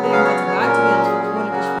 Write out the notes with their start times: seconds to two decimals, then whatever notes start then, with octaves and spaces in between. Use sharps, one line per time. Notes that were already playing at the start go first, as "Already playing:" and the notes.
Already playing: C#3 F#3 B3
0.13 F5
0.25 C#5
0.36 C#5
0.47 C#5
0.59 A#2 F#3 C#4 A#4
1.04 G#4
1.20 G#4
1.35 A#4
1.50 C#3 F#3 A#3 C#4 F#4